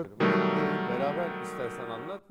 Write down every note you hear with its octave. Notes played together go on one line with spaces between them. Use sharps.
B2 D#3 F#3 G3 A3